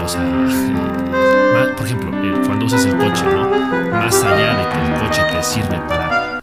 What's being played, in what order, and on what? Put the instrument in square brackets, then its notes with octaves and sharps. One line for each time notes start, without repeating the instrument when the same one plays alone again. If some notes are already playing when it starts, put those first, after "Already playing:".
Already playing: [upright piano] F2
C4
C3
G3
F2
C4
[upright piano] G3 [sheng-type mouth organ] C5
[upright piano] D4
C3
C3
G3
D4
C3
C3
[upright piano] C3 [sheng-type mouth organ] B4
[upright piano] F3
[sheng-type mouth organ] G#4
[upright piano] C2
[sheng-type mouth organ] G4
[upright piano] C2
[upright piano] C3 [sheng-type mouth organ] G#4
[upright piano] F3 [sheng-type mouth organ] B4
[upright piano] C2 [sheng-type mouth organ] F4
[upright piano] C2 [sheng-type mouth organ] G4
[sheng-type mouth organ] F5
[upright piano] D#3 [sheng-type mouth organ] D#5
[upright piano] B3
D#2
D#4
[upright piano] D#3 [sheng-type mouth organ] D#5
[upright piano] B3
D#2
D#4
[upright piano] B2 [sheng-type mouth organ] D5
[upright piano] B3 [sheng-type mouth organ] F5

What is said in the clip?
o sea, eh, por ejemplo, cuando usas el coche, ¿no? Más allá de que el coche te sirve para